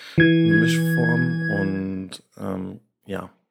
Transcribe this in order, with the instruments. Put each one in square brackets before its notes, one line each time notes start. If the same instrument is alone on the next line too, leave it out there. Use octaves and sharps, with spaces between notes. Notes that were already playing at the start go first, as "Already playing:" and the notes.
[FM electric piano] E3 G#6